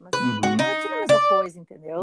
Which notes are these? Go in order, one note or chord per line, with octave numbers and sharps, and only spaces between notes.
B4
F#4
D#4
D5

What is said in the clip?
Mas uhum. é tudo a mesma coisa, entendeu?